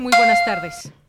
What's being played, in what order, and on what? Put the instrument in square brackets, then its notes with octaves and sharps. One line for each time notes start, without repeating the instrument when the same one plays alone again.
[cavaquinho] F5